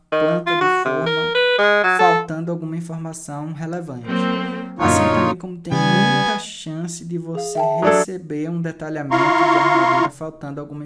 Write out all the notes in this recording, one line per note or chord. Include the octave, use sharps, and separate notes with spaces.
D#3
F4
F#4
C3
A#4
B4
G#3
F#3
A4
F#3 A#3 C4
F#2 A#2 D3 D#4 F4 C#5
C#3 G3 B3 G#5
G#4 F5
E5 G5 A5
F#3 D4 A4 D#6 G#6
E4 F4 F5 A#5 C6 C#6